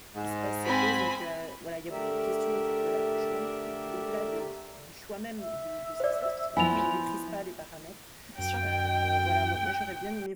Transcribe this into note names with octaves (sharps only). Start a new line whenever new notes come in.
G#2
C4 G#5 B5
D3 A3 G4 A#4 D5 E5
E5
C5 D5
F3 B3 E4 G#5 F7
F#2 G5